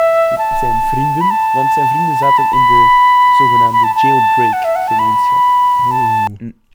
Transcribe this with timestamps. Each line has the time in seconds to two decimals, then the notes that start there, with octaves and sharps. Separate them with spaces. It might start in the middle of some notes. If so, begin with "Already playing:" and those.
Already playing: E5
0.38 A5
1.21 B5
1.30 A5
2.23 B5
2.38 A5
2.53 B5
3.72 B5
3.84 A5
3.95 A5
4.53 F#5
4.64 E5
4.76 F#5
4.88 A5
4.99 B5
5.91 A5